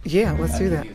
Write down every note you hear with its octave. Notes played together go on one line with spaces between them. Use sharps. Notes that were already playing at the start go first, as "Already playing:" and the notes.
D2 D3 G#3 A#3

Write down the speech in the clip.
Yeah, let's do that.